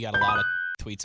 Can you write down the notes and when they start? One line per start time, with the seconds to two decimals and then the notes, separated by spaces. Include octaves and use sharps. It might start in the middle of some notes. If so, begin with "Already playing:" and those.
0.14 G6
0.21 B5
0.28 D#6
0.35 F#6